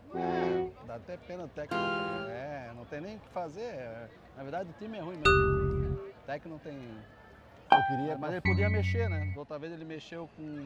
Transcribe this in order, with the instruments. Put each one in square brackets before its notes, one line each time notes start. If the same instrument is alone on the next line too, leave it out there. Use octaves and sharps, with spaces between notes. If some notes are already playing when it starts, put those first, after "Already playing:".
[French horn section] F2 F#4
[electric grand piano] E3 G#3 [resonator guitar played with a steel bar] F4 [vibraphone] G4 G5 [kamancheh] F6
[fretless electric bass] F1 C#2 [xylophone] G4 D#6 F#6
[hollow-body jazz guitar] G5
[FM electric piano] F#2 B6 C#7